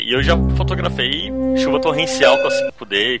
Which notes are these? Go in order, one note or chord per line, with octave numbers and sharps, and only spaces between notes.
C2
C4
C#5